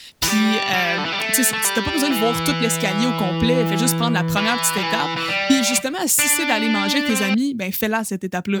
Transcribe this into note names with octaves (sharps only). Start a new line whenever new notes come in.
E3
G3
G3
D3
E3
G3
A3
A3
G3
E3
E3
G3
E3
E3
G3
D4
C4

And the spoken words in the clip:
Puis, euh, tu t'as pas besoin de voir tout l'escalier au complet. Fais juste prendre la première petite étape. Puis justement, si c'est d'aller manger avec tes amis, ben fais-la cette étape-là.